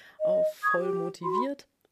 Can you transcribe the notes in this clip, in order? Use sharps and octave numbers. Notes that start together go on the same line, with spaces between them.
D#5
C#6 D#6 G#6
G4
F#4 B5 C6